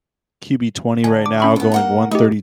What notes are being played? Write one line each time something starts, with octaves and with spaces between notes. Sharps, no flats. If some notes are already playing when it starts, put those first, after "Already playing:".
D3 G#5
D6
C#4 B5 C#6
D2 B3
A#3 F#5 A#5
A3 D#4 G4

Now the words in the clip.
QB twenty right now, going one thirty